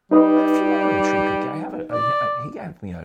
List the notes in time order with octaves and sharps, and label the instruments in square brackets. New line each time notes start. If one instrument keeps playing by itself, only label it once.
[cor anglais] G3 [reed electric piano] D#4 B4 D#5
[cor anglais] D5